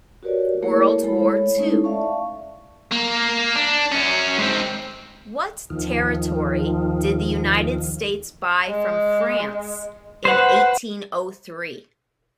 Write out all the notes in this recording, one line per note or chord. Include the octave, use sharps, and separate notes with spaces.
F#4 G4 A#4 B4 C#5 D5
A3 A#3 E4 G#4 A#4 C#5
G#3 A3 E4 A4 C#5 B5
C#5
G#3 A3 C#4 D#4 E4 A4
D5 E5 F5 A5 C#6
A#3
D4
F#2 C#4
G#2 C4
D#2 D#3 F3
G#3
B4 C5 F#5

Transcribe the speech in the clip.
World War II. What territory did the United States buy from France in 1803?